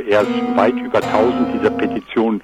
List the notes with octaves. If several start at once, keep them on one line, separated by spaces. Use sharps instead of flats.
A#3 B3
E2 A#2 E3 A#3 C4 F5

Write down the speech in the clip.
erst weit über 1000 dieser Petitionen